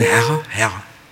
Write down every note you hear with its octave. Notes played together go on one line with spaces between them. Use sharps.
A#4